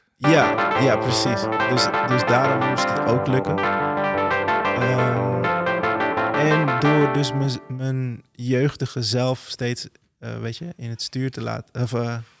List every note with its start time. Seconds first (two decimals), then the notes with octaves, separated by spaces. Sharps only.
0.24 G3 D4 G4
0.41 A2 D4 G4
0.58 G3 F4 A4
0.71 A4
0.75 A2 G4 C5
0.92 A2
1.09 A2
1.26 G3
1.43 A2
1.52 A4
1.60 A2 G4 C5
1.77 G3 F4 A4
1.94 G3 F4 A4
2.11 G3 D4 G4
2.20 C5
2.27 G3 F4 A4
2.44 A2 F4 A4
2.61 G3 D4 G4
2.78 G3 C4 F4
2.95 D3
3.12 G2
3.29 G2
3.46 G2
3.58 G4
3.63 G3 F4 A4
3.80 D3
3.97 G3
4.04 G4
4.14 G2 A4
4.30 G2 G4 C5
4.48 A3 F4 A4
4.65 G2 G4 C5
4.81 G2 G4 C5
4.98 A3 F4 A4
5.16 G2
5.32 F3
5.44 F4 A4
5.49 F3
5.66 A2 G4 C5
5.83 A2 F4 A4
6.00 A3 D4 G4
6.17 A2 C4 F4
6.34 A3 D4 G4
6.50 A3 G4 C5
6.68 A3 F4 A4
6.84 A3 D4 G4
7.01 A3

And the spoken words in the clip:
ja, ja, precies. Dus, dus daarom moest het ook lukken. Ehm, en door dus mijn- jeugdige zelf steeds, eh, weet je, in het stuur te laten, of eh,